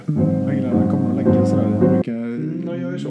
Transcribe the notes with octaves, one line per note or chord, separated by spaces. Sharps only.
G#2 F#3 C4 F#4 C5
G#2 F#3 C4 F#4 C5
G#2 F#3 C4 F#4 C5
F#3 C4 F#4 C5